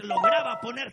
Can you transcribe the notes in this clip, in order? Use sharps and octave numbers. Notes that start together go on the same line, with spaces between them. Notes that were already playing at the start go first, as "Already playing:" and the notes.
F5
A#5
E5